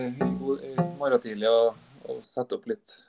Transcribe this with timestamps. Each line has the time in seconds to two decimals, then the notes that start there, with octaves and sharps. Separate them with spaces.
0.21 B1
0.78 F3